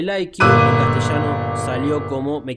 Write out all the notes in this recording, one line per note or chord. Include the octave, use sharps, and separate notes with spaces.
G1 A#2 D6 E6 F#6 D#7